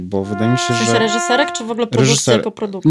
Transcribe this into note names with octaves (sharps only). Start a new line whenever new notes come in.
F4